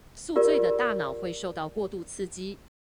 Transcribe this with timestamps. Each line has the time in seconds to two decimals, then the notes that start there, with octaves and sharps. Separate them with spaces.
0.36 F4 G4 A#4 D5